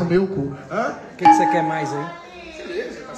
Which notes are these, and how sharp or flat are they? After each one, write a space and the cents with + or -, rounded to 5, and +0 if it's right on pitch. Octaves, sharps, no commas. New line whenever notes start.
D#4 +15 G#5 +0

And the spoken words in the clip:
no meu cu. Hã? O que, que você quer mais aí?